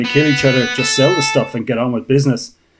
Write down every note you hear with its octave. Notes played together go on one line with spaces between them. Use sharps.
B3
A4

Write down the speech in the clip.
to kill each other, just sell the stuff and get on with business."